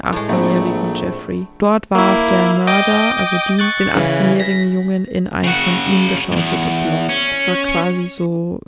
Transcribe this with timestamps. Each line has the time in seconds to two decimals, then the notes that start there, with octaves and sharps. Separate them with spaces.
0.13 A2 G#3
0.29 A#1 A3 C4
1.95 A#3 E4
2.67 D#5 G5 D6
3.59 C#6 F#6 A6
3.95 C#3 E3
4.40 A#6 B6
5.43 C#3 F#4
6.32 E2 G#2
7.09 C#4